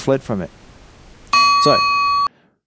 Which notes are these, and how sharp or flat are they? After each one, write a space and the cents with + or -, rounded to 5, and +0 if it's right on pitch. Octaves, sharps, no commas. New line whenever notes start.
C#6 +45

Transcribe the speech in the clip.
fled from it. So,